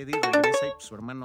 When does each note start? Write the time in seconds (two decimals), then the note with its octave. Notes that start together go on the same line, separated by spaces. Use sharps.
0.13 A4
0.23 F#4
0.33 D4
0.44 A4
0.54 C#5